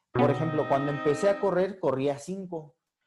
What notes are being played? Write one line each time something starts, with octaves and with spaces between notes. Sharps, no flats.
B2 B3 C4 D#4 D#5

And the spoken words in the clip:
por ejemplo, cuando empecé a correr, corría 5.